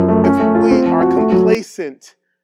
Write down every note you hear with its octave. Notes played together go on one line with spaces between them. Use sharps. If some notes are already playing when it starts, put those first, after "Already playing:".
Already playing: F#2 F3
A3
C#4
A3
F4
C4
F3
F#4
A3
F#3